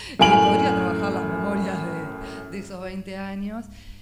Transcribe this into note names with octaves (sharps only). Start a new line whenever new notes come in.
F#2 A2 G#5 D7 F#7